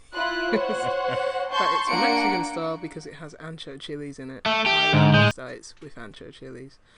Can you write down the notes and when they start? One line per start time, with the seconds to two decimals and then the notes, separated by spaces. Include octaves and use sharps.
0.13 E4 F4 F#6
0.53 C5 C#5 F#5
1.52 A5 C6 C#6 G6
1.88 A#3 D4 F#5 C#7 D7
4.46 A3
4.66 G4
4.93 G#2 D3
5.14 A2 G#3 G6